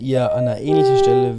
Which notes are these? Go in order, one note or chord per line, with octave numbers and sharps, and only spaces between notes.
D#5
G4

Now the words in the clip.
ihr an einer ähnlichen Stelle